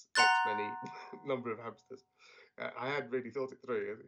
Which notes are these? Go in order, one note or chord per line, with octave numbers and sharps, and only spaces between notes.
F#5 A#5 C6 F#6 A6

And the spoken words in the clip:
X many number of hamsters. Uh, I had really thought it through.